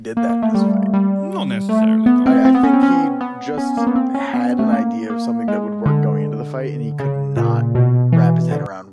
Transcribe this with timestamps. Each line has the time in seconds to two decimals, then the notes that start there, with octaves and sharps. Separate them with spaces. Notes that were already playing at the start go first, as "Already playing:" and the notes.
0.17 A#3
0.29 A#3
0.43 A3
0.55 G3
0.93 G3
1.69 A3
2.06 B3
2.26 C4
2.45 C4
2.55 B3
2.63 C#4
2.73 C4
2.83 C#4
3.21 B3
3.58 C#4
3.77 A#3
3.87 B3
3.95 C4
4.14 C#4
4.34 B3
4.59 A3
4.72 A#3
5.10 A#3
5.48 G#3
5.86 D3
7.00 C#3
7.37 A#2
7.75 B2
8.12 E3
8.51 D3